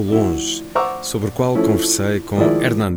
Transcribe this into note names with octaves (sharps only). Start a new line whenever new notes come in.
E4 F#4
C5 F#5 A#5 C#6 D6 E6
F3 A3 C#4 E4
D#3 F3 G#3 E4 D5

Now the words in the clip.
Longe sobre o qual conversei com Hernán